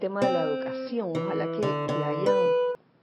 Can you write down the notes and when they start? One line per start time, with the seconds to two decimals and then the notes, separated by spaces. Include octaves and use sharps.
0.22 C4
1.15 E3
1.63 D3
1.89 D3
2.26 B4